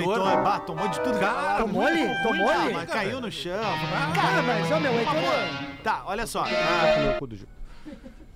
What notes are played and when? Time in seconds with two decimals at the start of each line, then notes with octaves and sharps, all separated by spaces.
0.24 G3 C4 D4 D#4 F#4 A4
0.40 G4
0.77 D5 E5 G5 A5 B5 D#6
0.91 D#4 B4
1.78 G5
3.63 D#3
4.17 E3
4.73 F3 D5
4.87 D#2 D3
5.17 C#4 F5
6.45 A3 F4 D#5 F5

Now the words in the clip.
Heitor, bah, tomou de tudo que Cara, tomou ruim, Tomou mas caiu no chão. Cara, mas, ó, meu, o Heitor é- Tá, olha só. Todo mundo ah, já comeu o cu do Gil.